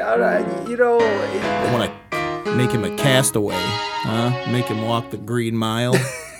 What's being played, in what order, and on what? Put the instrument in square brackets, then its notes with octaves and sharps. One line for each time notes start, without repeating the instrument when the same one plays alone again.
[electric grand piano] F#3 A#3 A4
A3 C#4 F4
E3 F4 C#5
E6
G#2 B3 C#4 D5 A#6
G1 G#3 E4 B4 F5 C7
D#3 F4 D#5 D6 B6 D7
G#3 G#4 F#6
G#3 D#4 E4 G#4
[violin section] D#4 G#4 A#5 B5 F6
C#4 F#4